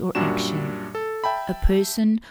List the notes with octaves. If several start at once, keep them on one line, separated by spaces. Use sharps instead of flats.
F#2 A#2 G3 D4 F#4 E7
A4
E5 G5 A5 B5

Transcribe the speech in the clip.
or action. A person